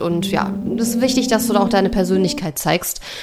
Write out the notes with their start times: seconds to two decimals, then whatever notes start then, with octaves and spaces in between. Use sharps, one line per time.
0.11 G3
0.21 G3
0.29 G#3
0.48 A3
0.62 B3
0.66 A#3
0.85 B3
1.03 C4
1.40 A#3
2.14 D4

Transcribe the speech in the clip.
Und ja, es ist wichtig, dass du da auch deine Persönlichkeit zeigst.